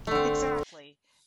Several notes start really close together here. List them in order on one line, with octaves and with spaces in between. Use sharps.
A3 D3 C4